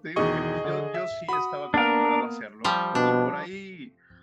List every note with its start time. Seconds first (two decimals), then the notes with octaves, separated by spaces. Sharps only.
0.16 E2 B2 D#3 G#4 D#5 C#6
0.64 D3
0.94 E5
1.28 F#4 B5 D#6
1.74 A#3 B3 D4 A#4 F5
2.64 F3 G3
2.95 B2 D4